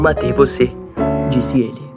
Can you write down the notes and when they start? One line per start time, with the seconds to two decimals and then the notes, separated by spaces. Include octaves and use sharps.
0.16 G#4 D#5
0.35 F#3
0.97 D2 C#4 A4 E5